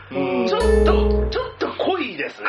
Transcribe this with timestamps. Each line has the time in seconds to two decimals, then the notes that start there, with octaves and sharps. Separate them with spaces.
0.15 F#3
0.60 B1 G#3 A4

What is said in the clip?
うんちょっと、ちょっと濃いですね。